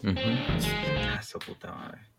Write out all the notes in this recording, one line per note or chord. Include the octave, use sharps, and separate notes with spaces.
C4
A2 D4
F#1 E2 F#3
G#3
D3 D#3 C5
B1 G#3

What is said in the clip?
no Ujú. manches. Ah, su puta madre.